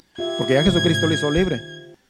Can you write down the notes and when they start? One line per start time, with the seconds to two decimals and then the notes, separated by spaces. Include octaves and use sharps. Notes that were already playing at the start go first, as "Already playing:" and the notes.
0.18 F4 G4 E5 G#6
0.65 G#2 C3 C5
1.37 D#3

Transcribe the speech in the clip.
porque ya Jesucristo lo hizo libre.